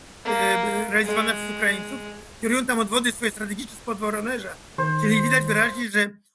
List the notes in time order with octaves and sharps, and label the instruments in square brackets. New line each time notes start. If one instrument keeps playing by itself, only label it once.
[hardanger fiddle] A#3
G#3
[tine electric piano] D#3 [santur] C5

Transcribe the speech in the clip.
e, realizowana przez Ukraińców. Kierują tam odwody swoje strategiczne spod Woronerza. Czyli widać wyraźnie, że